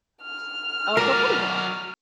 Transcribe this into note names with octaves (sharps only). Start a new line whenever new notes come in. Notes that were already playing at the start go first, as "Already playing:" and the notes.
F6
F#3 A#4 D5